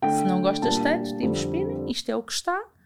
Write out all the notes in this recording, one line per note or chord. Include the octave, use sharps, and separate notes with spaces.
D3 A3 D4 G5
A#2 G3 A#3 D4 A5
F2 D3 G3 C4